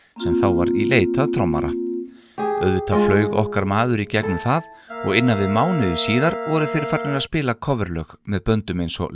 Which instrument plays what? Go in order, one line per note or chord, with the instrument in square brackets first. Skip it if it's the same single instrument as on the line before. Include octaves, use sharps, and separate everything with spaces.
[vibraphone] A#3 C4 F4
[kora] G4 G#4
G#3 F4
E4 A4
[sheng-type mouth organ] A#3 E5 F5 F6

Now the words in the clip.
sem þá var í leitað trómara. Auðvitað flög okkar maður í gegnum það og innan við mánuðu síðar voru þeir farnir að spila coverlög með böndum eins og